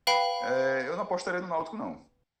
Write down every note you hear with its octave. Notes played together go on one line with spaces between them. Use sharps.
B4 F5 G5 B5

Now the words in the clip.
É, eu não apostaria no Náutico, não.